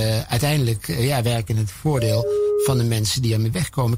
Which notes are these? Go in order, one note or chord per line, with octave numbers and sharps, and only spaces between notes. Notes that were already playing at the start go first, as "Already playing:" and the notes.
D5
G#4